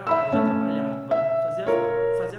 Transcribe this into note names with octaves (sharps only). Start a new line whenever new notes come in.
E5 B5 E6
A3 C#4
E5
F4 A#4 C#5